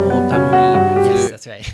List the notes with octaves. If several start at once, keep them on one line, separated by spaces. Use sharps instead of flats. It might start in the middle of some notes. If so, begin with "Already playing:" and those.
Already playing: F#2 G3
B3
C#3 F#3 C#4
F#4
G2 F#4
G4